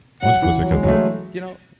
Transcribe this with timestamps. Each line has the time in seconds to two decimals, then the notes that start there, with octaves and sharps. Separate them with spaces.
0.22 F#3 F#5
0.42 E3
0.62 F#3
0.72 G#3
0.83 F#3
0.88 A3
0.93 G#3